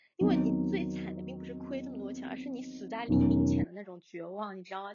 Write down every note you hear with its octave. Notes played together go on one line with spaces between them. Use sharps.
E2 D#3 F#3 C4 D#4
E1 E2 D#3 F#3 C#4